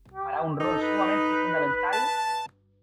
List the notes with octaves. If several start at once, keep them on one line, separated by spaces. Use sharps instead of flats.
G4
D#4 A4
B4
A5